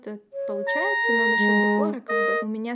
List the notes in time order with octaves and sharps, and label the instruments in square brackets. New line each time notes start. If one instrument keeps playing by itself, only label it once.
[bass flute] C#5
[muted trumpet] A#5
[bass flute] A#4
G#3
[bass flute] A#4 [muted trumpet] D#5